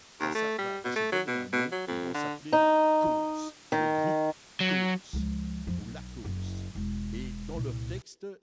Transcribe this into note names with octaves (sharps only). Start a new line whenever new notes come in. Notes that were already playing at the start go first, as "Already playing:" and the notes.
D#2
A3
G3
B2
A3
F#3
B2
B2
F#3
F2
D3
D#4
D#3
F#3
C#2 F3
F2 F3
B1
F#1 B3
E1
C2 A#2